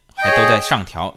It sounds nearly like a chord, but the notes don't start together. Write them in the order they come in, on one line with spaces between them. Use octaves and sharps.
G5 D#5 C#5 G#4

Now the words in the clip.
还都在上调。